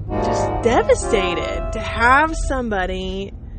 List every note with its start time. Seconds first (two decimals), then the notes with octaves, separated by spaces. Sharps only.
0.09 F3 G3 G#3 A#3 D#4 F#4
0.62 G#3 E5
1.01 C#4 F4 G4
1.40 E5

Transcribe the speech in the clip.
just devastated to have somebody